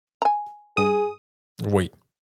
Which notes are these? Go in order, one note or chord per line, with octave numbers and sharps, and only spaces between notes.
G#5 A#5
G2 G#4 D#6